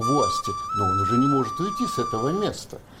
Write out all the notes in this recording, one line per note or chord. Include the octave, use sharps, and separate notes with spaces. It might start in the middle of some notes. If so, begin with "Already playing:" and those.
Already playing: D6
D6
E6
D6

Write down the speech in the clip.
власти, но он уже не может уйти с этого места.